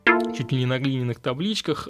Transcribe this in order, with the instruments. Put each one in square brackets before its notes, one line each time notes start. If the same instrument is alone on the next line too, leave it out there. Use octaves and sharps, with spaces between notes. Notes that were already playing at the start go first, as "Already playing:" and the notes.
[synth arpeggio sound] A#3 E4 F4 A4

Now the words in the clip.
чуть ли не на глиняных табличках.